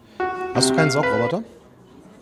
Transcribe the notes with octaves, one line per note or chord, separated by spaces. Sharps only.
F#4
C3
F5
B4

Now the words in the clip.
Hast du keinen Saugroboter?